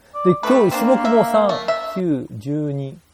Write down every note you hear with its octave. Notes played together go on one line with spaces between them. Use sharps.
D5
G3 A3 B4
A#3 C4 D4
E5
A3
E5